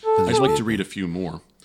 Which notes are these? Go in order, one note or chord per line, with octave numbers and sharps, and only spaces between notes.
A4
A4
G4
A4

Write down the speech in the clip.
For these I'd like to read a few more.